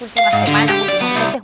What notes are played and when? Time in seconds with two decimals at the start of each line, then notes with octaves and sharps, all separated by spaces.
0.19 F5
0.33 G#2
0.48 D3
0.69 G4
0.88 D5
1.01 B3
1.15 C2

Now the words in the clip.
últimas semanas, últimos meses